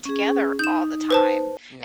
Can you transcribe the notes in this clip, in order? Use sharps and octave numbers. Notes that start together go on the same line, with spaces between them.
C#4 G#4
D#4 G6 E7
B4 C5 A5